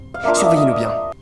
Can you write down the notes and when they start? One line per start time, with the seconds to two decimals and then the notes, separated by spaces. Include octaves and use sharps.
0.14 F5
0.24 A#3 D4 F4 E5
0.36 D#5 E5
0.57 D#5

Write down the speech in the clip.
surveillez-nous bien.